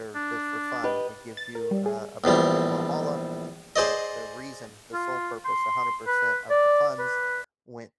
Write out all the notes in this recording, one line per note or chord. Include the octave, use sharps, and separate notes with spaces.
D4
G4 B4 D#5
A6
A#4
G3
G#4
A#1 E2 F3 G3
G#4 C5 D5 D#5
F4
C6
B4
D5
B4